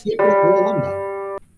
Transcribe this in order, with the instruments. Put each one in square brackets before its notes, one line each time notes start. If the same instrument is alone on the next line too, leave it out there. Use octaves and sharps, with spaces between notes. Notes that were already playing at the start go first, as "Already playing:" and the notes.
[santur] G3